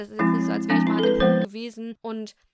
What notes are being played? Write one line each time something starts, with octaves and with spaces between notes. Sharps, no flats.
F3 G#3 C4 E4
F3 G#3 C4 D4
E4
A4
B4
F3 G#3 B3 C5